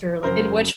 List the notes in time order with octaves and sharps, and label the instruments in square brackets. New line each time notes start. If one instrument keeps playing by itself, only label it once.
[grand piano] F#2 C#3 F#3 A#4 C5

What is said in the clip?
her like And which